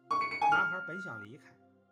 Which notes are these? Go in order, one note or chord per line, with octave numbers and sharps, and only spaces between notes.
C#6
C#7
C#7
G#5
F6